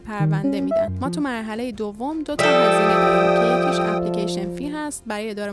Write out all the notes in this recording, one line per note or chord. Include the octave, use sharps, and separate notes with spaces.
D#3
C#4
E5
F#2
F3
F3 G3 A4 E5 G5 D#6